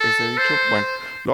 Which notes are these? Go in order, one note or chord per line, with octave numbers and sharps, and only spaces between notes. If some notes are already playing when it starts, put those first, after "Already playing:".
Already playing: A4
C5